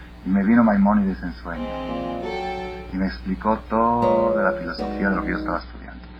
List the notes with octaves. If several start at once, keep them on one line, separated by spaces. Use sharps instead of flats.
E3 G#3 C4
A#2
F#3 A4 G5
F3 G#3 B4 C#5 D#5
G#3 D#4 F#4 B4 D5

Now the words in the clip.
y me vino Maimónides en sueño. Y me explicó toda la filosofía de lo que yo estaba estudiando.